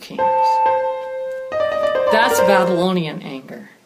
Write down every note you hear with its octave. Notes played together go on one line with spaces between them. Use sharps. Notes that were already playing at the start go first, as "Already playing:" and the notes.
C5 A5
C5
D#5
D5
D#5
D5
C5
D5 A#5 C6
D5
A#4
C5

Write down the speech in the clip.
kings. That's Babylonian anger.